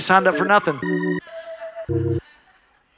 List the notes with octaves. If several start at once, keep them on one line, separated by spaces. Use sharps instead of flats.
B4
D4 A4 D#5 G#6
C6 C#6
F3 D4 F#4 B5 A#6
E5
G2 C3 E4 F4 A#4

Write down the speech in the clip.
signed up for nothing.